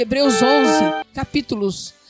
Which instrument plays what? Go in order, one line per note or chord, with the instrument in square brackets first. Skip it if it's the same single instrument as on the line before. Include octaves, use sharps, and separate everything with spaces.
[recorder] A4 [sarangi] G5
[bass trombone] D#4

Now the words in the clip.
Hebreus 11, capítulos